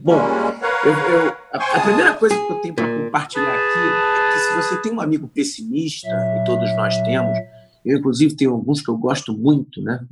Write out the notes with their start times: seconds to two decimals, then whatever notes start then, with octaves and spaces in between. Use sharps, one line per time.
0.08 A#2 G3 G#3 A#3 C#4
0.62 A#4 B4 C#5 F5 F#5
1.60 C5 G5 G#5 C6 C#6
1.73 C#3 G#3 G#4 G#5 A5 D#6
2.31 G#4
2.78 A#2
3.35 G#4 B4 A5
6.05 A#2 F#3 E5